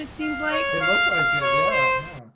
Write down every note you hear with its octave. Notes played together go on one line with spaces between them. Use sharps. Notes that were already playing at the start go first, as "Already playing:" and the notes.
F5
C#5
F5
F5
C#5
C5